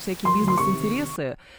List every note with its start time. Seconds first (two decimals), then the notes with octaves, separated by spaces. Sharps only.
0.25 F#3 C6
0.41 D2
0.48 C6
0.58 C3 C#6
0.74 D#3
0.91 C3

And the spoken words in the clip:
всякие бизнес-интересы,